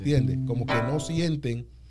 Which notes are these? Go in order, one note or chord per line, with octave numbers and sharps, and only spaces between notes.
C3
A2 G3 C4 E4 B4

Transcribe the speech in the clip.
¿Entiendes? Como que no sienten